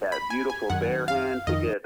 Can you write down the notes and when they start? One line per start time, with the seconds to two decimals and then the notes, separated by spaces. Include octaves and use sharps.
0.12 B5
0.30 G#5
0.50 G#5
0.70 F#2 D#3 F#5
1.08 F5
1.47 F2 D#3 D#5